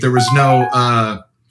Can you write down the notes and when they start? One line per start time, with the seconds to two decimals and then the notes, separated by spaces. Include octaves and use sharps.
0.17 F#5
0.28 C6
0.39 F5
0.50 F#5
0.61 G#5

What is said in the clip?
There was no uh,